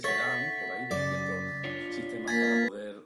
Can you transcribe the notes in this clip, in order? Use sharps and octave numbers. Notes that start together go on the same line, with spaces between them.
A4 C#5 E5 F#5 A6 B6
F#2 A2 C#3 D5
D4 F4 C#5
A#3 G#5 G#6 A6 B6